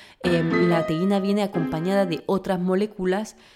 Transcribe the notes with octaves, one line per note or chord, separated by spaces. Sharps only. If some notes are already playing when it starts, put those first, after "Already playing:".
E2 A6
F3 A3 D#6 B6
D#5
C4 G#4